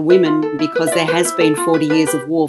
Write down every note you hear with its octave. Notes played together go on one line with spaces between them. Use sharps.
B4 E5
F4
A4
E4
B4
E5
F4 D5
B4 C5
E4
A4
F4
B4
D4 B4
G4 B4